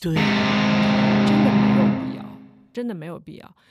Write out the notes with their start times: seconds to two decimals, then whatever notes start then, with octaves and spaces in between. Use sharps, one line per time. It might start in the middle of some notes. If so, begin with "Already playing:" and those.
0.17 C3 G#3